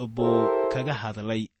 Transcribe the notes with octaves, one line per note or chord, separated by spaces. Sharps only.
E4 G4 A4 A#4 C5